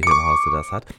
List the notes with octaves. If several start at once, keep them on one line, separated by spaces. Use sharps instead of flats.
C#6 D6 C#7